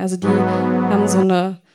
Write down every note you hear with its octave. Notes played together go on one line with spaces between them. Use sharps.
G#2 F#3 B3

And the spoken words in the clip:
Also die haben so eine